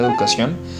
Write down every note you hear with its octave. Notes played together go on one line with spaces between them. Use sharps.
F#5
G#4
A5
G#4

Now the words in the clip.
educación,